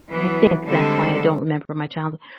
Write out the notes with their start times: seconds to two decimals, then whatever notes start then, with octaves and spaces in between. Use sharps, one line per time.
0.10 E3 F#3 B3
0.66 D3 G3 G#3 C4 A4